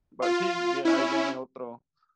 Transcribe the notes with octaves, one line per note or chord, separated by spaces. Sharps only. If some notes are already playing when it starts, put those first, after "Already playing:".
F4
C#4 E4